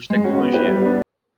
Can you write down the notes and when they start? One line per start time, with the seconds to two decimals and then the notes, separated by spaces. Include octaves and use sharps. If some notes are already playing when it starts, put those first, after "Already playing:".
0.10 G#3
0.24 C#4 F#4
0.40 B3
0.53 E4 G4 B4
0.68 G3
0.81 B3 D4